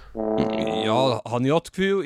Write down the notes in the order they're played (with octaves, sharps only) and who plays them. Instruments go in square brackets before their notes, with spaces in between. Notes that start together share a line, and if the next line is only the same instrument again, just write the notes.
[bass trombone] A2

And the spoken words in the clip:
Ja, habe ich auch das Gefühl.